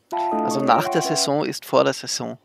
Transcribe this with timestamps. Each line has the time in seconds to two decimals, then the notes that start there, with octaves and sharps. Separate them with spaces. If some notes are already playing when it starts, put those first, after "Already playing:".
0.12 F4 E5 F5 G5 A5 B5
0.31 A3 D4 E4 A4 D#5 D#6
0.51 C#5 C#6
0.68 F4 A#6 D7
0.84 E5 F#5 G5 C6 C#6
1.04 C#4 B4 E5